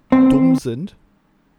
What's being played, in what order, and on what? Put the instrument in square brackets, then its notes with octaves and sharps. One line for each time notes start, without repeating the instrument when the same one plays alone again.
[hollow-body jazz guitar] C4